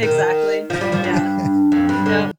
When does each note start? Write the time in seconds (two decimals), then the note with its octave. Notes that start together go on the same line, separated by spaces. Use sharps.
0.03 D#3
0.70 F3
0.81 G3
0.92 F3
1.04 G2
1.72 F2
1.89 G2
2.06 D3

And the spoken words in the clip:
Exactly. Yeah. yeah.